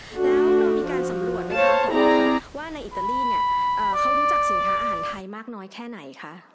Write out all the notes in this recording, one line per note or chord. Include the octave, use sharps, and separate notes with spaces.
A3 D4 F#4
F3 F#4
C5 C#5 F5 A5
C4 E4 G#4 D5 A#5
B5
D5